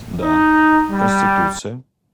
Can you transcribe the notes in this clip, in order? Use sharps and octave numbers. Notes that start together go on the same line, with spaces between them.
D#4
G3